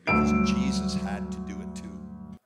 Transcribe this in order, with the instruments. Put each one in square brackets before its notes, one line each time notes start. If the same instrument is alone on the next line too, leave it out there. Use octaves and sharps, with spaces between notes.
[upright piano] D2 E6 D7 [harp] G2 F#3 G3